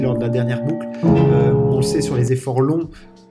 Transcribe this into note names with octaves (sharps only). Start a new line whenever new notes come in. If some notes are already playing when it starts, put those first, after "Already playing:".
Already playing: A#2 D4
C#2 C#3 E3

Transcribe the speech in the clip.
lors de la dernière boucle, euh, on le sait sur les efforts longs,